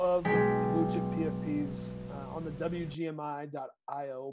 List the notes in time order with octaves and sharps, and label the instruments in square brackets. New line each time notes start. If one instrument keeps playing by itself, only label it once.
[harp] B1 G#3 G5 B6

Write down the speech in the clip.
of the, the blue chip PFPs uh, on the WGMI.io